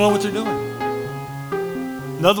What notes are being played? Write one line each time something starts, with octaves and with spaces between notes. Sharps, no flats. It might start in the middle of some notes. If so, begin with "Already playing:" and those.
Already playing: A#2
G#3 G4
C#4
G#4
A#2
C4 G#4
C#3
C#3
F3 G4
C4
C#3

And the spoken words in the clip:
know what they're doing. Another